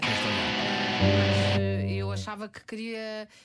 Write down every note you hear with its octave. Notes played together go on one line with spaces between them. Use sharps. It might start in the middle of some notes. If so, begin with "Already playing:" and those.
G#2 B2
G2 G3